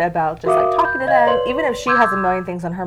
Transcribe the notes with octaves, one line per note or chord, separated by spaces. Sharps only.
F#4 A#4 E5 F5 D6 D#6
B5 G6
D#5 F5 G#6
B4 C#5 D5 C6 F#7
C6 D6 E6 G6 G#6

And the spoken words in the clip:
about just like talking to them, even if she has a million things on her